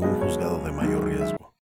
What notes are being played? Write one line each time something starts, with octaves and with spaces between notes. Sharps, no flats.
B1 B2 G#3 D#5
C#5
F#2 D#3 G#3
E5